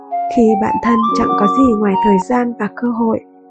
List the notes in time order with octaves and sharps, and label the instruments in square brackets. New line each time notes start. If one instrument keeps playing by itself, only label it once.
[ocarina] F5
G5
A5
C6
D6
A#5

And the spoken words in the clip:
khi bản thân chẳng có gì ngoài thời gian và cơ hội,